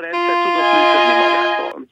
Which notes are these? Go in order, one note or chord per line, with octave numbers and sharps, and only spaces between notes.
F4
D#5 G#5